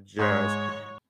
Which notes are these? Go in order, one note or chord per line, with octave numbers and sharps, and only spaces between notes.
G#2 G#3 C#5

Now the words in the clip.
jazz,